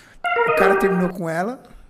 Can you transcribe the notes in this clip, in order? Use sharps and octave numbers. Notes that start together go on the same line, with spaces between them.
F5
A#4
D#5
G4